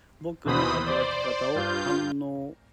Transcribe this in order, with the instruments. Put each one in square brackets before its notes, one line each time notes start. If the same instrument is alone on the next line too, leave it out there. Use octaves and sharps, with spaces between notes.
[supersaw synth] D#2 B2 E3 C5 B5 D#6
C5 D5
G2 F4 G6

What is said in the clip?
僕の働き方を反応